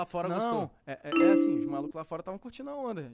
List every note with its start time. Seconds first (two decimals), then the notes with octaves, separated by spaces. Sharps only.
1.12 E4
1.16 D4
1.20 C5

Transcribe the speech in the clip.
lá fora não, gostou. É, é, é assim, os malucos lá fora estavam curtindo a onda.